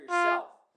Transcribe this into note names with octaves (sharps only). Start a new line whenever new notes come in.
F4